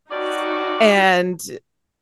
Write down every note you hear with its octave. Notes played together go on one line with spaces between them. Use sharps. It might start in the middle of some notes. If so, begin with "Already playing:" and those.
G2 C#4 D#4 F#4 D5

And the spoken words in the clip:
and